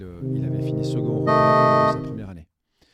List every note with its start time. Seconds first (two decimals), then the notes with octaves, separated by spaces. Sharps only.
0.20 C3 D#3
1.27 A3 D#5